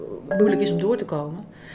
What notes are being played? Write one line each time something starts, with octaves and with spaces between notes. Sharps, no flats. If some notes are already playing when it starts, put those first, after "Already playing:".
D5
G#4
C#4